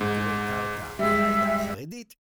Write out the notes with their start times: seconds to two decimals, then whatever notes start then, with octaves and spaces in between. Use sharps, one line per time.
0.01 G#2
0.99 G3 G#3 E5